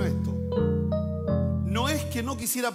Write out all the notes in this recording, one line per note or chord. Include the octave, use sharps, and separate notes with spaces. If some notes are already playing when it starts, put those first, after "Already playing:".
Already playing: F2 C3 F3 G#3 B4
B4
F2 D3 F3 G#3 A#4
D#5
F2 C3 E3 G#3 D5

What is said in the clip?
a esto. No es que no quisiera